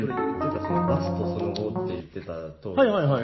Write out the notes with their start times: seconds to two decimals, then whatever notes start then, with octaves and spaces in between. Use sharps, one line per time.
0.10 F#4
0.17 F#2 A4
0.35 F#2
0.41 D#4
0.53 F#2
0.65 D#4
0.70 F3
0.76 D#4
0.88 F#2 C#4
1.05 F3
1.23 F3
1.40 F3
1.58 A2
1.76 F#3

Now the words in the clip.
これ言ってたそのバスとその後って言ってたと、はいはいはい。